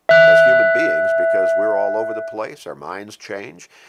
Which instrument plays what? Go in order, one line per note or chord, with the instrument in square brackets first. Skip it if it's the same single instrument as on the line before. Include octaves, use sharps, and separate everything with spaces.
[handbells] E5 F#6